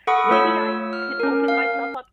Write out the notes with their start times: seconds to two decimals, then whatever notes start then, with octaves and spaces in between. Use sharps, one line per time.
0.07 A4 F#5 B5 C#6 D#6
0.30 A3 F4 C#5 E6
0.93 F6
1.20 C#4 A#4
1.48 F5